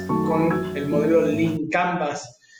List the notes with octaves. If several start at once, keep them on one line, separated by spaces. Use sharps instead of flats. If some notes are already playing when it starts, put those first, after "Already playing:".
Already playing: F#2 A6
D#3 F#3 A3 A5 C#6
A5
G#5 B5
F#2 E6 G#6
E3 A3
A2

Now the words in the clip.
con el modelo Lean Canvas.